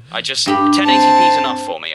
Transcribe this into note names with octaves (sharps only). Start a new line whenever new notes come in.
G2 G4 B5
C4 A5